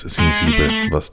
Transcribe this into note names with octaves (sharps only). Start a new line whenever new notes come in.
G#3
A#3
A3
A3